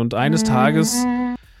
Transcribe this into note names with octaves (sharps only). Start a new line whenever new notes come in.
A3
B3